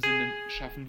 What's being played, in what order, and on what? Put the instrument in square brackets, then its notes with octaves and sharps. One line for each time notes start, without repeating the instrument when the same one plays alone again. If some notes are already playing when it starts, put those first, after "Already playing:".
[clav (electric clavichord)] G#4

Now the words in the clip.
Sinne schaffen